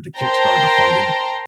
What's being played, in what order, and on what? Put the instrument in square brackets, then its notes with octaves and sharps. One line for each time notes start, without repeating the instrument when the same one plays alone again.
[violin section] A#4 C5 G5 A5 A#5 C6